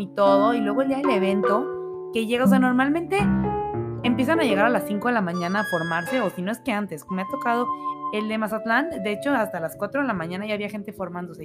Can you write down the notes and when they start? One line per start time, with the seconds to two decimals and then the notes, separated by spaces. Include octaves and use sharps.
0.26 C#4 F5
1.04 F#4 A#5 C6 E6
1.43 B4 D6 F#6
2.45 G3
3.19 C2
3.44 G#4
3.74 A#2
4.04 A2
4.35 A4
4.49 D4
5.33 D6
5.57 G#6
6.06 B3 C#5
7.09 C6
8.49 E5